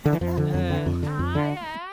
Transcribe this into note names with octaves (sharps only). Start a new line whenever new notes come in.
D3
E3
F2 F3
D3
F2
D3
F2
D3
F2
D3